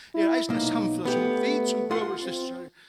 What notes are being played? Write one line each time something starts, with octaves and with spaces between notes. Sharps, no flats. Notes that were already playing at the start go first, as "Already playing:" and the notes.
E4
B1 A#3 D#4
A3 B3 G4
F4 F#5 C6
C4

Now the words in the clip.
er eisen et samfunnet som vi som brøver og systrar,